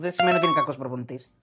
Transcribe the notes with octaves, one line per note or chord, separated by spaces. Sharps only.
F5
E5
C#6